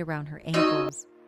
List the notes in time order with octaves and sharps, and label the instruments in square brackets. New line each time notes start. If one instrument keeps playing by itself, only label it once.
[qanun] D#4 F4 G#5 [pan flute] F#4 [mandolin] D#5 E6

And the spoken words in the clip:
around her ankles.